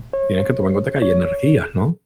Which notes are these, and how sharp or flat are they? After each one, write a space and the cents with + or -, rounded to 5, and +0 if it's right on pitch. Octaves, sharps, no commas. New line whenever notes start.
C#5 -35
C#5 +15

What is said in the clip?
tienes que tomar en cuenta que hay energías, ¿no?